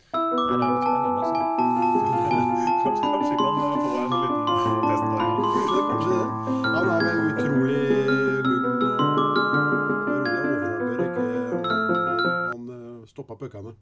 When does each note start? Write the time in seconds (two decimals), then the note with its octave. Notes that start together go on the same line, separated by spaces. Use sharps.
0.14 E4 E6
0.32 B3
0.38 D6
0.50 B2
0.62 G#5
0.68 B3
0.82 G#5
0.86 B3 A5
1.04 B3
1.22 E4
1.35 G#5
1.40 E4
1.58 B2 A5
1.76 F4
1.82 A5
1.95 G#3
2.06 A5
2.12 F4
2.31 B2 G#5
2.49 F4
2.67 F4 A5
2.85 G#3
3.03 D4 B5
3.20 D4
3.39 G#3 C6
3.57 D4
3.75 D4
3.93 B2
4.11 F4 D6
4.29 D4
4.47 F4 C6
4.65 A2
4.83 D4 A5
5.02 A2
5.19 F4 B5
5.38 G#3
5.44 C6
5.55 G#3
5.68 D6
5.74 D4
5.92 A2
6.10 A2
6.28 A2
6.47 C4
6.64 A2 F6
6.83 A2
7.00 G#3 G#6
7.18 A2
7.37 B3
7.55 C3
7.73 B3
7.90 G#3
8.08 C3 F6
8.27 G#3
8.44 C3 E6
8.64 B3
8.81 G#3 E6
8.99 D3 C6
9.17 G#3 D6
9.36 G#3 F6
9.53 D3 F6
9.72 G#3
9.89 G#3
10.07 D4
10.25 F4 G#6
10.44 D4
10.62 F4
10.80 B3
10.99 F3
11.16 B3
11.34 B3
11.52 F3
11.64 E6
11.70 A3 F6
11.89 F3
11.95 E6
12.07 F4
12.19 F6
12.25 F3